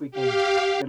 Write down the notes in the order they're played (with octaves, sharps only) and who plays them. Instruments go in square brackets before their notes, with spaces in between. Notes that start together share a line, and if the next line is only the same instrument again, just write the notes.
[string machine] G4 F5